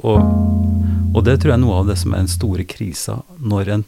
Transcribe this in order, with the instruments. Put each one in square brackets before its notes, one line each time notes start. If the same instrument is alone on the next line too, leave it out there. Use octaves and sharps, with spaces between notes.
[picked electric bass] F2 G#3 A#3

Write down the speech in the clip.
Og, og, det tror jeg er noe av det som er den store krisa, når en